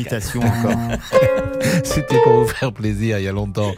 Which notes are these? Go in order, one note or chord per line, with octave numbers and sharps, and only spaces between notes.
A#2
C#4 C5
D5
A4 A#4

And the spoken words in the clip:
imitation encore. C'était pour vous faire plaisir il y a longtemps.